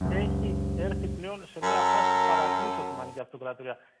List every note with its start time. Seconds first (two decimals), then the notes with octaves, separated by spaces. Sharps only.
0.01 C#2 F#2
1.63 F#2 A4 A#4